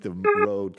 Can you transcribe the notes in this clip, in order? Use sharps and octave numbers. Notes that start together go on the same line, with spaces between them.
G#4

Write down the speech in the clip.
the road